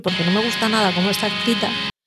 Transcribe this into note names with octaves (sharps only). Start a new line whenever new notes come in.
F#3 G#3